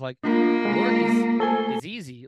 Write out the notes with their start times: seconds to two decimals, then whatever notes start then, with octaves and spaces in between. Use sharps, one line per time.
0.23 A#3 D4 F4 A#4
0.65 G#3 F4 A#4
1.40 A3 A4 C5 G#5 G7